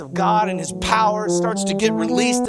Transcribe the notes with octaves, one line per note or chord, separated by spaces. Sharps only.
F3
F#3
A2 E3 F#3
F3
G3
A2 E3 A3
B3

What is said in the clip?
of God and His power starts to get released